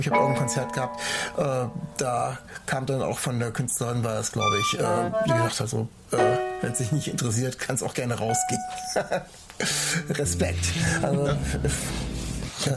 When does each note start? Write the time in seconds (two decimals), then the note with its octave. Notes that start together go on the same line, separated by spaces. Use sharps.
0.10 A#3 D5 G#5 B5 C#7
4.40 D6
4.83 F3
5.12 A3
5.28 E4
6.18 F#4 D#5
8.29 F#5
9.71 D3
10.25 F2
10.75 E3
11.28 E1 C2
11.43 C#2
11.90 A1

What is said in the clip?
Ich habe irgendein Konzert gehabt, äh, da kam dann auch von der Künstlerin, war das glaube ich, äh, die gesagt hat so, äh, wenn es sich nicht interessiert, kann es auch gerne rausgehen. Respekt. Also, Ja.